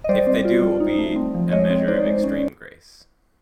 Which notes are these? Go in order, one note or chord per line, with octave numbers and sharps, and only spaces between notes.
D#5
G3 C5 D5
C4
F4
G3
D#4
A3
C4
F3
G#3 C#5 D#5
C4
D#4 C5 D5
G#3
C#4